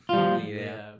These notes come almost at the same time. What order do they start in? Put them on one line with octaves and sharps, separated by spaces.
F4 G3 F3